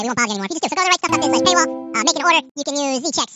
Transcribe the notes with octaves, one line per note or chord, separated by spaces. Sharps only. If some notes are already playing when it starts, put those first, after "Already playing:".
C4 E4